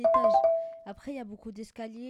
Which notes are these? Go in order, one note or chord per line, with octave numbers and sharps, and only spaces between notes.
E5
C6
E5
G5
E5